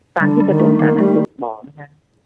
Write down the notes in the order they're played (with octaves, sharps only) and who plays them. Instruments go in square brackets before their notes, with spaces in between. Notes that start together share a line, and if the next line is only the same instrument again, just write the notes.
[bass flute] D3 [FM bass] G3
[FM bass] G3
[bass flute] D#3
[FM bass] A3
[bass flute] D#3 [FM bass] A#3
[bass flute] G3 [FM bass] A3